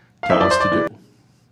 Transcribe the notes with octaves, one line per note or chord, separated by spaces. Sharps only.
F5
G1 F2 E3 E5
D5
C5
D5
E3